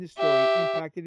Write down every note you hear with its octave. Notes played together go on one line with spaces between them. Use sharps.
G4 E5